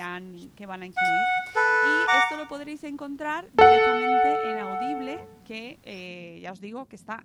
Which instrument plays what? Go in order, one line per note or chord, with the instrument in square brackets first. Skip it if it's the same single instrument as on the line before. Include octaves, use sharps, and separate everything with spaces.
[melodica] F#5
A4 B4
F#5 A#5 D6
[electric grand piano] A4 F#5